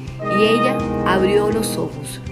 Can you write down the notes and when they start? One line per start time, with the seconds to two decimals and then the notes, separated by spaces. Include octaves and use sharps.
0.20 E2 D#3 G#3 D#5
0.71 D#5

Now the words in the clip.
Y ella abrió los ojos.